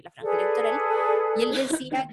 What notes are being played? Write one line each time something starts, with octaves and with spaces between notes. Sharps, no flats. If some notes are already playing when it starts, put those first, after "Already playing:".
G#4 A4 B4 D5